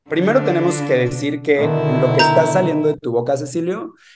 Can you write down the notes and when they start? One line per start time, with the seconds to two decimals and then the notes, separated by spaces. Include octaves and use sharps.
0.10 D3 D4
1.57 B2 D3 D#3 E4
2.19 A#5 G6